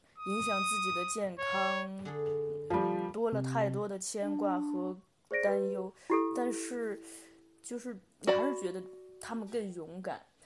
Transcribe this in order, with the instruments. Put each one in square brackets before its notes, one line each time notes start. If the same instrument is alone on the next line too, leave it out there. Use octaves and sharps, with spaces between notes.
[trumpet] D#6
C#5
[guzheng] D3 G#4 A4
[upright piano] F3 G3 [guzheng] A#3 F4
[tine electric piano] C3
[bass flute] D4
[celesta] G#4 C5 D5 A#6 D7
G4 B4
[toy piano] E4 G4 A4
[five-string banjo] F#4 D5 B5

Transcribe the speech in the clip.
影响自己的健康，多了太多的牵挂和担忧。但是，就是你还是觉得他们更勇敢，